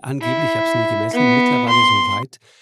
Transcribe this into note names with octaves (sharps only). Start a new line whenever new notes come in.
E4
B3
C6